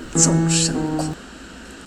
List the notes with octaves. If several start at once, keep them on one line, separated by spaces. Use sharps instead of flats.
E3
D#3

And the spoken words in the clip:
众生苦，